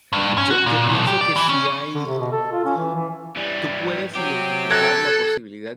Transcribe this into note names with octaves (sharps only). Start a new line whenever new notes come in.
G2
C#4
F#4
A#2
B1
G4
D5
E3
C#4
D3
C3
B2
A4
F4
C#4
E3
E3
E3 G3
F#3 C4 G4 G5
A4 F#6 G#6 A#6